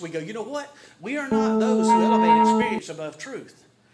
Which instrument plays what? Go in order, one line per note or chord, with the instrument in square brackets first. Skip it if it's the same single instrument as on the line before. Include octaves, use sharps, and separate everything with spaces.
[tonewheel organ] A3
[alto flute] A#5